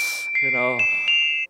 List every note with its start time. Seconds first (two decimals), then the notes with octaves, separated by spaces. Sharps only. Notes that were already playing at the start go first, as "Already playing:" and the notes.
Already playing: D7
0.35 C7
0.79 E7
1.08 F7